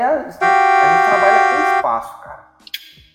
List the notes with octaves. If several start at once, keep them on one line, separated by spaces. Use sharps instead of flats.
F#4 G4 F5 G5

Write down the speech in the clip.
a, a gente trabalha com espaço, cara.